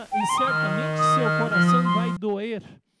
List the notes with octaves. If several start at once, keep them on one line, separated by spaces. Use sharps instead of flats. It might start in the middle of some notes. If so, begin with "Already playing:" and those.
G5
A#5
C6
D#6
D#3 F6
D#6
F6
F3 F6
D#6
C6